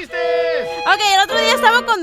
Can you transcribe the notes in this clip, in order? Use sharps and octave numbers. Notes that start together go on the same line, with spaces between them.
B4 E5
G#5
A#3 C5 D5 D#5